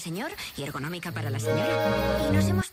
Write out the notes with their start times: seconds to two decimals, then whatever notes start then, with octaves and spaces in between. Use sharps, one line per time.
1.09 A2
1.43 D#4 A#4 C#5 G#5
1.82 B1 G#3
2.27 G2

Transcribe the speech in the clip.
señor y ergonómica para la señora. Y nos hemos